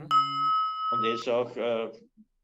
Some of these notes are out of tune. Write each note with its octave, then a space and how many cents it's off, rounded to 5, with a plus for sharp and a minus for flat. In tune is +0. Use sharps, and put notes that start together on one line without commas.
E6 -45